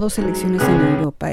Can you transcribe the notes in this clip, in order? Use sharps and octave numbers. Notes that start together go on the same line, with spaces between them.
G#2 F#3
C#2 C3 C#4 G#4 B4 F#6